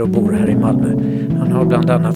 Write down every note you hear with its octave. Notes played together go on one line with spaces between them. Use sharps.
F#3
G#3
A3
G#3
C#4
B2 B3
C#3 C#4
A3
A3
E3 E4
F#3 F#4
E3 E4
E3 E4
E3 E4